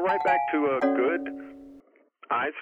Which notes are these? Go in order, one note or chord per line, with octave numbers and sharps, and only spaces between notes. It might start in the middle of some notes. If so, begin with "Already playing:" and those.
F#5 A5
F#5
F5 G#5
C#4 F#4 A4 C#5 D5 F#5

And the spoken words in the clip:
right back to a good eyes